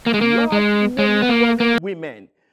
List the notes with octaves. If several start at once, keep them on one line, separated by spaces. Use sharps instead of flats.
A#3
G#3
A#3
G#3
G#3
B3
A#3
A#3